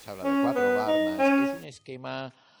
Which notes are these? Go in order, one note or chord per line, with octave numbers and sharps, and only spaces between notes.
C#4
B3
D#4
C#4